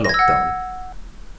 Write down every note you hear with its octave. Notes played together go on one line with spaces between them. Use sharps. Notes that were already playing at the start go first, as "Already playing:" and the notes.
F#5 E6 G#6 A#6